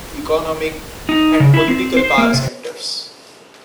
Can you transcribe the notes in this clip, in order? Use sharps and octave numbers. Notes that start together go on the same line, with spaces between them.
D#4
C#3
E4
C4
C5
A#3
C3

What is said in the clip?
economic, and political power centers.